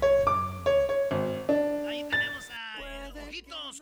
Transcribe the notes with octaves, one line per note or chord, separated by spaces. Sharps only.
C#5
D6
C#5
C#5
G#1
D4
A6